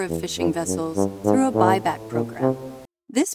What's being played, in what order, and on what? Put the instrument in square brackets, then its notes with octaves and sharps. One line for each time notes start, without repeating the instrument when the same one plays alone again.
[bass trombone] E2
F2
F#2
G2
G#2
A2
A#2
C3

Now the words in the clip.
of fishing vessels through a buyback program. This